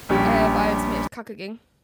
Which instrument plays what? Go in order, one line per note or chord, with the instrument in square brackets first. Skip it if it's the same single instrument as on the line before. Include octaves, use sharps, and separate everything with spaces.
[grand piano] A#1 A#2 G3 C#4 G4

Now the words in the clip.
äh, weil es mir echt kacke ging.